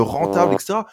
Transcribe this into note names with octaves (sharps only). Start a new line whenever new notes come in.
G2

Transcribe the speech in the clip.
rentable, etc.